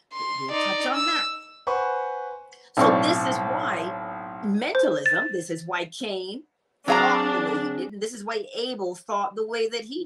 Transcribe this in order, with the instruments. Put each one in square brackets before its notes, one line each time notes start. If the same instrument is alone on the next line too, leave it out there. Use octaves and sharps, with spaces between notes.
[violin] C6
D#4 D5
E6
[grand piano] B4 C5 F#5 G#5 B5 C#6
[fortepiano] B1 A2 C4 D5 C#6
[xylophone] C5
A6
[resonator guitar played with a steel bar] F#3 F5 A#5 [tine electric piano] C4 G#4 A#6 [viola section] D4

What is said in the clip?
But we'll touch on that. So, this is why mentalism, this is why Cain thought the way he did, and this is why Abel thought the way that he